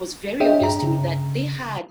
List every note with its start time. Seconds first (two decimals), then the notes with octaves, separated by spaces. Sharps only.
0.40 D4 G#4 C#5 D#5 E5 G5
0.61 G2 A#5
0.83 C#3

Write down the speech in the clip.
was very obvious to me that they had